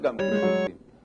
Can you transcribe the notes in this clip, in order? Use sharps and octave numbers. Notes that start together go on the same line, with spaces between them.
G3 C#5
G#3
F#3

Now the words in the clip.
גם כשמתעטפים.